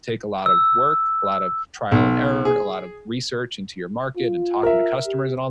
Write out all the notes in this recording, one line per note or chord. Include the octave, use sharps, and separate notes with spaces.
E6
B1
G#4
F4
A#4 E5
G4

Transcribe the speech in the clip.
take a lot of work a lot of trial and error a lot of research into your market and talking to customers and all